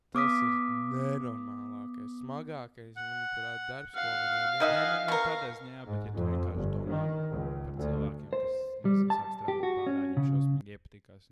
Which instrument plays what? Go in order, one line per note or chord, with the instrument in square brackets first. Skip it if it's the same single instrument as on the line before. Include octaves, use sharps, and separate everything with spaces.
[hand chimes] B3 D6 D#6 B6
[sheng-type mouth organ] F#5
[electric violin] F5 [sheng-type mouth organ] F#5
[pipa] D#3 D#4 E5 [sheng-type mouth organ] D#5 F#5 G#5
[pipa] B2 A#4 [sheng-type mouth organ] C#6
[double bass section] G#2
F2
G1
D#3
C#2
D2
[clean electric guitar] C5
G3
A5
G4
F#4
C#4
C#3